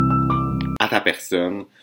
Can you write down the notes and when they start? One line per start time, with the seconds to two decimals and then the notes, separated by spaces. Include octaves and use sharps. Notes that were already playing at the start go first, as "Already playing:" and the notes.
Already playing: C2 C3 E3 E6
0.10 E6
0.30 D6
0.50 C2 C3 E3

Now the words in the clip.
à ta personne,